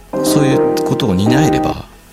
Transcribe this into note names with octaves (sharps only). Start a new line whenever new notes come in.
D#3 G3 C4 G4 C5
D#4 G4
F4 A#4
D#4 G4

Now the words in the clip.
そういうことを担えれば